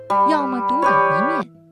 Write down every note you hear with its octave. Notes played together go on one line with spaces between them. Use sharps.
G3
G4 B4 C#5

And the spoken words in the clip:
要么独当一面，